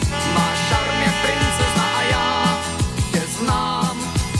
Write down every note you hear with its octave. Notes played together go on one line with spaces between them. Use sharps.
D4 G#4